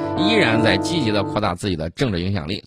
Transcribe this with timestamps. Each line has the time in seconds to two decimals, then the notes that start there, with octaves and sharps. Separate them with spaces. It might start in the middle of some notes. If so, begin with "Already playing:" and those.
Already playing: G2 D3 D4 E4
0.16 D#4 F4
0.50 G2 D3 D4 E4
1.19 D3